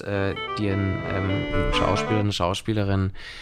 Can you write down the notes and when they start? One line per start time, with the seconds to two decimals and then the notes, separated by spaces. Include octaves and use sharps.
0.10 E2 G4
0.28 G4
0.34 B2 A4
0.45 G4
0.57 E2 E4
0.68 E4
0.79 B2
1.02 E2
1.26 D2 D4
1.49 D3
1.71 D3 B3
1.83 A3
1.94 D3 A3
2.06 B3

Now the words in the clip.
äh, dir ein, ähm, ein Schauspieler, eine Schauspielerin